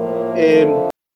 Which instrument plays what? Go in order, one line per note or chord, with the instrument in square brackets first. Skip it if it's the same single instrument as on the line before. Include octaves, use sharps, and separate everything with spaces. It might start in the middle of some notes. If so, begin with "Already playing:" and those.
Already playing: [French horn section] A2 F3 A#3
F2 D3 F3 A3 A4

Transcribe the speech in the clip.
eh,